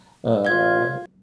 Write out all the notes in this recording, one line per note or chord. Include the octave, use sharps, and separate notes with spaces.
F4 F5 G#6